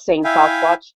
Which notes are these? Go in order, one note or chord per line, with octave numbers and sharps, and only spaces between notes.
E4 E5 F5 G5 G#5